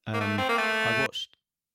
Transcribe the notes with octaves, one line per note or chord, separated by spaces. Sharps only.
A#3
A3
C4
A#3
A3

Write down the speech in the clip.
Um, I watched